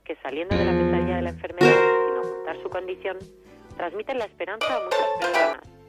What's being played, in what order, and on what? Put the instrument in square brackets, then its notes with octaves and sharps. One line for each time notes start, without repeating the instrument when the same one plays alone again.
[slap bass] E2 [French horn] F3
[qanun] F#4 A#4 C5
[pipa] D5 D#5
A4 C5 C#5 A5
F4 C5
E3 A3 G4 B5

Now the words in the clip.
que saliendo de la pesadilla de la enfermedad, sin ocultar su condición, transmiten la esperanza a muchas personas